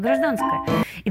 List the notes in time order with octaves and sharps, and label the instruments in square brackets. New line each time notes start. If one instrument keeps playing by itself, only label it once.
[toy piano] D#5 E5
C#4 E4 C6
[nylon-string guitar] D2 E3 [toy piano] D#5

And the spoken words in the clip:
гражданская. И